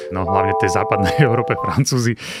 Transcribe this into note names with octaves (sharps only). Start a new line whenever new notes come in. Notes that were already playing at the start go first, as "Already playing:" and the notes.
Already playing: F#4 A4 C5
A4 E5 G5 B5 D6
B4 E5 G5 D6
C6